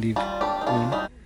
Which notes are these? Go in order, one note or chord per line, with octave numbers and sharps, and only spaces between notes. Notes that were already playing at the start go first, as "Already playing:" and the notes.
G3 F4
D4 G4
D#4
D4 F4
G3 D#4